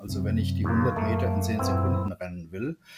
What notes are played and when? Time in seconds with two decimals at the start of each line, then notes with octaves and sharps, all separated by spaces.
0.07 F#2 C3
0.64 D#2 A#3
0.96 F#2 A3 A#3
1.59 F#2 A#2 B3 C4 E4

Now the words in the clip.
Also wenn ich die 100 Meter in 10 Sekunden rennen will,